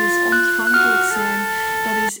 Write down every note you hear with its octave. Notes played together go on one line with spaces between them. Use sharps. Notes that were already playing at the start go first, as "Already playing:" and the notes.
Already playing: F4 A6
F#6
F#6
F#4 F6
A4